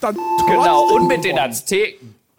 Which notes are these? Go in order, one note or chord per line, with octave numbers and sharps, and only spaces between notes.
F4 A5